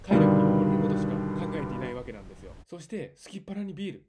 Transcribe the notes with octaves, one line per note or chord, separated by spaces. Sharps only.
G2 B2 D3 D#3 G3